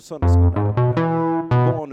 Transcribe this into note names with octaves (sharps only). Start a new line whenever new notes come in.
F2
G#2
B2
E3
B2